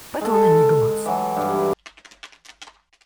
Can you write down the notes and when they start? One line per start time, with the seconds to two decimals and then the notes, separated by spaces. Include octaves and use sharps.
0.21 G#3 A4
1.06 E3 F#3
1.36 G2
1.54 E4